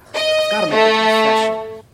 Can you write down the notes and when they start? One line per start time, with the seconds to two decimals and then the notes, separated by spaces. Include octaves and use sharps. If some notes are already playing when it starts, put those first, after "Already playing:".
0.16 D#5
0.71 A3